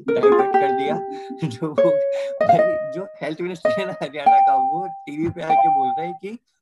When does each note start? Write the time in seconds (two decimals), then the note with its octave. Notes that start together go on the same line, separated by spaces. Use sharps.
0.08 A#4
0.23 G#4
0.32 F4
0.39 G4
0.54 G4
1.78 C#5
2.41 D#5
2.49 F5
2.59 D#5
3.65 D#5
4.26 G5
5.50 G5